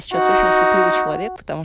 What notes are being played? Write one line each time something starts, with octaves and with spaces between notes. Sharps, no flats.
D#4 F#4